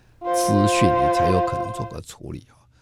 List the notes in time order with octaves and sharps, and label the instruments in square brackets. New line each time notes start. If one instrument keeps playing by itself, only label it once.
[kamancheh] F4 C5